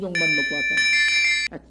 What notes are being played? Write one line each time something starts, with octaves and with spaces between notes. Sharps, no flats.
A6 D7
A6 D7
C7
A6 D7
C7